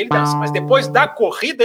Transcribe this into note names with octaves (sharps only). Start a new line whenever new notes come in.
D3 A4